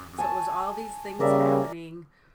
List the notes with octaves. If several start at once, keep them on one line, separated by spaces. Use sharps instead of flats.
G#5 A5 C#6
C#3 G3 A#3 C#4 A#4 D5 E5